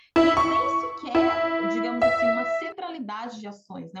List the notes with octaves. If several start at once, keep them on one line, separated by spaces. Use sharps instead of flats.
E4
C#6
E4
E5